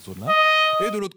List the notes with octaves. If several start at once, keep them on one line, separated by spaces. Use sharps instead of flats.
D#5